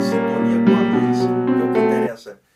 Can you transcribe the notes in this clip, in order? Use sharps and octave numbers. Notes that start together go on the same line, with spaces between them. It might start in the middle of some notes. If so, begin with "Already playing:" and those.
Already playing: A#2 G3 C#4
A#3
A#2
G3
B2
F#3
C4
A3